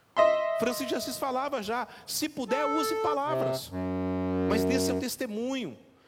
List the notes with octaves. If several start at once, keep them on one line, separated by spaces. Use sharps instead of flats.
D#5 E5 C6
A4
C3
F#2